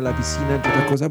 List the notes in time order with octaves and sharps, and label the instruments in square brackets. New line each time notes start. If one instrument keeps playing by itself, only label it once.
[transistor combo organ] D#2 [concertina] D#4
[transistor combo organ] D3 G#4 [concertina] A4 [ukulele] C#5 A5 [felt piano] A6 D7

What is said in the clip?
la piscina, entre otras cosas,